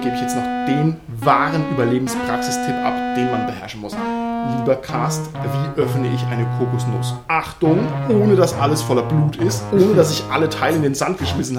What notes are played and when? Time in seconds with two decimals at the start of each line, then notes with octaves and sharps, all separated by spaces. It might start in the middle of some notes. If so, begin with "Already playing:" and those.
Already playing: B3
1.22 C#4
2.07 A#3
2.14 B3
3.92 G#3
3.97 A#3
4.89 D#3
5.35 C#3
5.81 B2
7.65 C#3
7.77 D#3
7.88 C#3
8.10 B2
8.52 G#2
8.56 A#2
9.39 A#2
9.48 G#2
11.20 F2